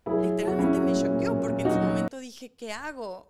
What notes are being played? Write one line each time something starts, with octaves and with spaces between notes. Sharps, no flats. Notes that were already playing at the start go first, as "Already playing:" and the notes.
F#3 E4 G#4
F#3
F#3
F#4
F#3 C#4 E4
F#3
A#2
A#2
A#2
A#2
F#3 D#4 F#4
F#3